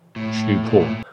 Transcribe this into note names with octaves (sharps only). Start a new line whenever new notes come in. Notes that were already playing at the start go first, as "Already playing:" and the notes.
A2
A#2
A2